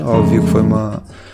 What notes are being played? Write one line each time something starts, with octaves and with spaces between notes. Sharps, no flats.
F2 C#3 G#3 A3 A#5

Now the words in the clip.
Óbvio que foi uma,